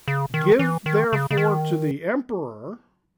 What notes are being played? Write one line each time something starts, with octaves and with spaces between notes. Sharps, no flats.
C#3
D#3
E3
D#3
C#3
C#3
D#3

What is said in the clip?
Give therefore to the emperor